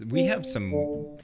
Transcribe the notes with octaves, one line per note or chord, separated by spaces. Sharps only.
C4
D3